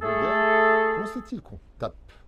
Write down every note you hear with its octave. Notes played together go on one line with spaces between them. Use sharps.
A3 G#4 A4